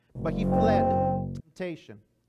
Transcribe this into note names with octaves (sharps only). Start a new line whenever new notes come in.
F#1
C4